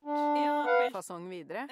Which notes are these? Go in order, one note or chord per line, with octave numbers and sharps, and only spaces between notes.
D4
B4 F5 F#5